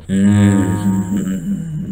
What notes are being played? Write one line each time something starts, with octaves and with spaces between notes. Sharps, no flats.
G#2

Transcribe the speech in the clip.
Hum,